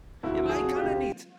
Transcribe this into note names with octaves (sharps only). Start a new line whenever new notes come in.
D2 E4 F#4
F3
F#4 G#4
C3
F4 G4
D2